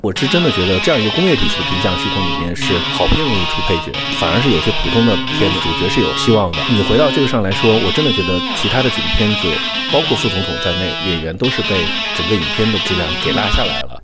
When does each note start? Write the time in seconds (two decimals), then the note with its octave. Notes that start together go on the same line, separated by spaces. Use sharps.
0.17 F#3
0.27 G#3
0.37 A3
0.48 G#3
0.60 F#3
0.71 G#3
0.82 A3
0.93 C4
1.04 A3
1.16 A3
1.26 C4
1.38 G#3
1.49 E3
1.60 C#3
1.71 C#3
2.62 C#3
2.72 C3
2.83 C#3
2.94 C#3
3.06 E3
3.15 D#3
3.25 C#3
3.34 D#3
3.94 C#3
4.05 C#3
4.17 C#3
4.28 C#3
4.39 D#3
4.50 D#3
4.61 E3
4.72 D#3
4.84 C3
5.28 C3
5.39 C#3
5.50 D#3
5.61 C#3
6.54 C#3
6.63 C3
7.52 C#3
7.62 D#3
7.74 F#3
7.85 A3
7.95 C4
8.55 D#3
8.63 E3
8.70 F#3
8.78 G#3
8.85 A3
8.97 A3
9.07 A3
9.18 G#3
9.30 G#3
9.41 A3
9.52 C4
9.63 A3
9.75 C4
9.89 E3
10.04 D#3
10.18 E3
11.44 C4
11.52 A3
11.64 G#3
11.74 G#3
11.86 C4
11.95 A3
12.05 G#3
12.14 A3
12.42 G#3
12.53 A3
12.64 C4
12.76 A3
12.87 G#3
12.97 F#3
13.09 F#3
13.20 A3
13.31 A3
13.43 G#3
13.53 A3
13.65 A3